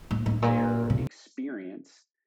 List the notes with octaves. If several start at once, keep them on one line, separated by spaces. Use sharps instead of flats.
A2
A2
A#2
C3